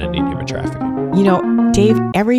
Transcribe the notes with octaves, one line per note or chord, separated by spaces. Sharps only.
F3
C#4
C3
C3
D#4
C4
C#3
D#4
F4
A#3
A#3
A#2
F#4